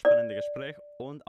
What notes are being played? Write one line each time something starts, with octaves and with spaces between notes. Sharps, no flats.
D5